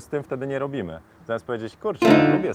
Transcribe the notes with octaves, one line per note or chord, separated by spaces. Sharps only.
D3 A3 D#4 F4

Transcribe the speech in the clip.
z tym wtedy nie robimy. Zamiast powiedzieć, kurczę, lubię